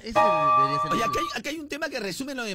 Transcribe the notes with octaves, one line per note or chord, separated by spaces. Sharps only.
D#5 G#5 A#5 D6